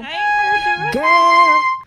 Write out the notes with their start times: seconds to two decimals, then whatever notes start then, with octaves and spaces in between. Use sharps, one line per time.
0.14 G#5
1.04 C6